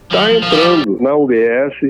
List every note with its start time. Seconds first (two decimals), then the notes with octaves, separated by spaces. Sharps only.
0.11 F3
0.42 F3
0.52 G3